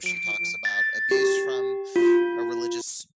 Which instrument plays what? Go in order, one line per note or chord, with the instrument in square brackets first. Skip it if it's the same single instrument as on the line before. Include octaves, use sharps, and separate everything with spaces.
[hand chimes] D7
A6
G4
F4